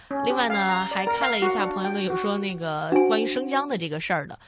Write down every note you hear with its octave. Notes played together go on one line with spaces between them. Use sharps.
C#4
G4
F5
A#5
D5
A#4
F5
F#4
D4
G5
F#4
D4 F#4 C5 G#5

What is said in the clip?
另外呢，还看了一下朋友们有说那个关于生姜的这个事儿的。